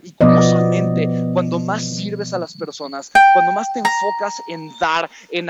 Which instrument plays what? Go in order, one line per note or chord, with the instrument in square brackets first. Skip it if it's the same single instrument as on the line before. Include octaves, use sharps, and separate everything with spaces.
[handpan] B2 F3 B3 D5 D#5
[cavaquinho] G5
A#5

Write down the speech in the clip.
Y curiosamente, cuando más sirves a las personas, cuando más te enfocas en dar, en